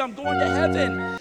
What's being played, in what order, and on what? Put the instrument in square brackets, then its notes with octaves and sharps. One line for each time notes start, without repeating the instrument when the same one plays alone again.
[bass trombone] F#2 [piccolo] F#5
[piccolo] F5
F#5
F5
A#5